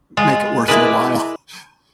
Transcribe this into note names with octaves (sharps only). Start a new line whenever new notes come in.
G#3 F4
G#3 E4 A#4 B4 D5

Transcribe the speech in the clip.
make it worth their while.